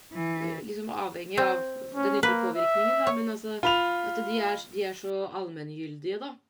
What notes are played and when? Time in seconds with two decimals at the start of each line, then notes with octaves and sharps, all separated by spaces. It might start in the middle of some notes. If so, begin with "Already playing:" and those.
0.13 E3
1.37 C4
1.95 C#4
2.23 A#3 B4
2.56 E5
3.07 C#5
3.63 F4 B5 F7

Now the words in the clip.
eh, liksom avhengig av den ytre påvirkningen, da. Men altså at de er, de er så allmenngyldige, da.